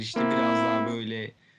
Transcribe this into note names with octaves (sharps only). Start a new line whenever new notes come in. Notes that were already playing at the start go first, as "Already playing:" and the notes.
A#3 C4 E4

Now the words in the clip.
İşte biraz daha böyle